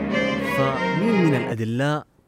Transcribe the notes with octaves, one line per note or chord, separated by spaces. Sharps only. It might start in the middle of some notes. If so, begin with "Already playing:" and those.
Already playing: D#2 C#3 F3 G#3
C5 D5
B4 C#5
C3 D#3 F#3 A#4 C5
G#4 A#4